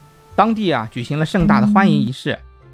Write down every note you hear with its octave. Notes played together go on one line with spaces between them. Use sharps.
G#3